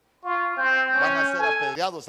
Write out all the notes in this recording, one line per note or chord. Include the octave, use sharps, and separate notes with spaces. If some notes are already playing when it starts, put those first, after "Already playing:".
F4 C#6
C4 G6
C#4
A4 G#5